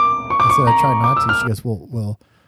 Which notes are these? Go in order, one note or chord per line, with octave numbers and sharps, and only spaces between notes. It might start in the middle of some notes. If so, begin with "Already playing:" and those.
Already playing: D6
C#6
D6
C#6
A#5
D6
E6
F6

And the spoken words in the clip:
I said I try not to. She goes, well, well,